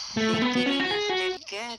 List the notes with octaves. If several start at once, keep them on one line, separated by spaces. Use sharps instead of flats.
A3
A3
B3
B3
C#4
F#4
G#4
F#4